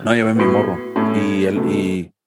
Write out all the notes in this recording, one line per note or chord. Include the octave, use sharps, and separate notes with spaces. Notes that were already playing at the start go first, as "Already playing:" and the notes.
A2 F#3 B3
A2 A3 C#4 A4
C#2 B2 A3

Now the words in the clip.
No, llevé mi morro. Y el, y